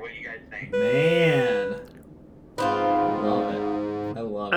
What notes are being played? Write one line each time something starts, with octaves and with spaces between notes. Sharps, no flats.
B4
G#2 B3 C4 F4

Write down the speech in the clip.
What do you guys think? Man. Love it. I love it.